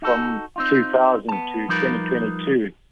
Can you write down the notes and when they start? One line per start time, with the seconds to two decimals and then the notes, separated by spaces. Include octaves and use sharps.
0.02 D#4 F#4 A4
0.56 C4 D#4 F4
1.29 B3 A5
1.69 F3 G3 D#4 F4 A#4 B4